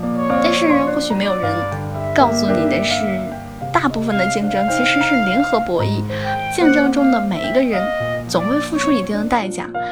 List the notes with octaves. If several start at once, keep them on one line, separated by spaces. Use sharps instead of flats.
C#5
D5
E5
F5
F5
G5
F#5
F5
E5
D#5
D5
C#5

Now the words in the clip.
但是或许没有人告诉你的是。大部分的竞争其实是零和博弈，竞争中的每一个人总会付出一定的代价。